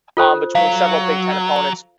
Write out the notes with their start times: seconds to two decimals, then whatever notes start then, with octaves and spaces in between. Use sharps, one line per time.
0.17 F4 A4 C5
0.55 F#3 F5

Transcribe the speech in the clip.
um, between several Big Ten opponents.